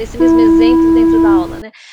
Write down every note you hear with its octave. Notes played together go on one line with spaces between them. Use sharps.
E4